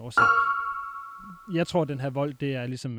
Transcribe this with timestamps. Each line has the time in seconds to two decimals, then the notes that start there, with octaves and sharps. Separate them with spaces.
0.17 C#6 E6 F6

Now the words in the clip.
årsag jeg tror, at den her vold, det er ligesom,